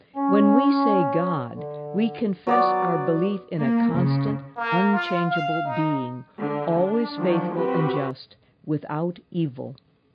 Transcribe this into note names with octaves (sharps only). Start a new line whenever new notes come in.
C#4
D3
F#3 B3 D5
A#3
C#3
A#3
F4
F5
D#4
D3
D4
D#3 F3 F#3 D4
C4 F#4 G4 B4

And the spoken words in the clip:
When we say God, we confess our belief in a constant, unchangeable being, always faithful and just, without evil.